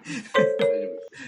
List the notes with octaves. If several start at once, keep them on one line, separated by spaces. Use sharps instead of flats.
A4 C5 C#5 C6
A#4 C#5